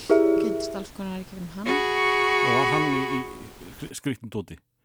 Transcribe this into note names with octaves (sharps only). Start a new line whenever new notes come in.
E4 G4 G#4 E5
F#4 G#4 B5 C#6